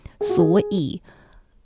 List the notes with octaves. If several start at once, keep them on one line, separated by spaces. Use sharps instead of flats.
G#4
F#4
G#4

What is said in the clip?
所以